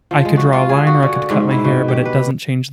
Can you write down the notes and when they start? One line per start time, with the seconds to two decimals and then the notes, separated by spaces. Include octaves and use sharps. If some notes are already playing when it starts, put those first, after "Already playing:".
0.11 F3
0.25 G#3
0.37 F#4
0.53 F4
0.69 G#4
0.87 F#4
1.03 D3
1.30 G#2
1.51 E4
1.64 B2
1.88 G4
2.05 B4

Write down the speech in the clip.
I could draw a line or I could cut my hair, but it doesn't change